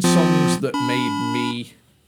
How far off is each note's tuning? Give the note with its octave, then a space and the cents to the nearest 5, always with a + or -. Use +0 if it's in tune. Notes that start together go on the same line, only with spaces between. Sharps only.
F3 +0 C4 -40 F4 +0
D4 -45 B5 +0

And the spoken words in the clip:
songs that made me